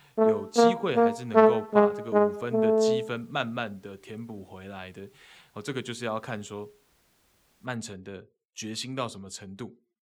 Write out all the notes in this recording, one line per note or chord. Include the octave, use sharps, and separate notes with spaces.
A3
A#3
A#3
A3
G#3
G#3
A3